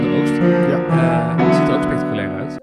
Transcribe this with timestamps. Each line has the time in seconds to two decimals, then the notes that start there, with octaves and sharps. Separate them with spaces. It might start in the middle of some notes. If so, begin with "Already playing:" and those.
Already playing: D3 F#3 A#3 D4
0.41 F3
0.89 E3
1.38 D3 F#3 B3 E4